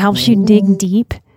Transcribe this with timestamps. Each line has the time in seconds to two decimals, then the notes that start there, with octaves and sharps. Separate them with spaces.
0.12 B2
0.22 C3
0.33 G3
0.44 A3
0.54 G3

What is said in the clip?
helps you dig deep,